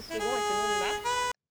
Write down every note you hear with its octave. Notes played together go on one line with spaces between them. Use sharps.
E4
G#4
B4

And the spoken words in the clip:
slogan et ce nom de marque,